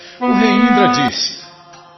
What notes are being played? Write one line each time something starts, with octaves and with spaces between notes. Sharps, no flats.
B3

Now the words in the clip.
O rei Indra disse: